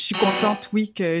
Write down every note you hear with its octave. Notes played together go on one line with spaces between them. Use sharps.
F#3 G3 B3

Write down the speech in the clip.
suis contente, oui, que